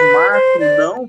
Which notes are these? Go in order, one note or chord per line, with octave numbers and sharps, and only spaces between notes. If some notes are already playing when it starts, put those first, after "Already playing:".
Already playing: B4
C5
D5